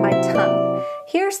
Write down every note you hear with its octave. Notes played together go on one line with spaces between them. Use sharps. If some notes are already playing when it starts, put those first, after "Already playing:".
Already playing: C3 F#3 C4 E4
E5
D5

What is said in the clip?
my tongue. Here's